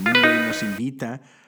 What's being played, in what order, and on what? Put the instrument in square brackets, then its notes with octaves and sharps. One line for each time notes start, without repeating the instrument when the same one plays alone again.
[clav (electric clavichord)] F4
B4
D#4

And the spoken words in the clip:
mundo y nos invita